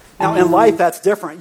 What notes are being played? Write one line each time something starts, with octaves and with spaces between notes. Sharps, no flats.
E3 A5
E4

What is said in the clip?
Now, in life, that's different.